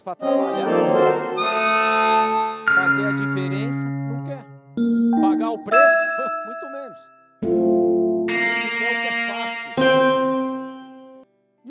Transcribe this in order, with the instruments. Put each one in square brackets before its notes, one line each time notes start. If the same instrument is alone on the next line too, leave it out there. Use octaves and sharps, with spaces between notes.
[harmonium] C4 C#4 D#5
G4
G3 G5
F3 A#3 D#4 A4 D5
D#3 F#3 C4
F#4 A4 A#4 C5
[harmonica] A3 A4 D#6
[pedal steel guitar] C#3 F6
[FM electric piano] A#3
D#4 G5
[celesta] E5 E6 G#6 E7
[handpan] F#3 A3 C4 E4 F4
[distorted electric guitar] A#3
[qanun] C4 G5